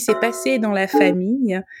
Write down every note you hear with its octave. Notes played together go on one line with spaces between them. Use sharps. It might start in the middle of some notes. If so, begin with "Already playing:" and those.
F#4 C5 E5 E6
D4 A4 C5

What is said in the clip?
s'est passé dans la famille